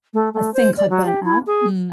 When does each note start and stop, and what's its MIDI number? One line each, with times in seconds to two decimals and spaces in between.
0.13 0.29 57
0.34 0.52 57
0.54 0.70 72
0.77 0.87 74
0.90 1.03 54
1.06 1.20 67
1.24 1.38 64
1.46 1.66 68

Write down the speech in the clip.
I think I burnt out. Mm.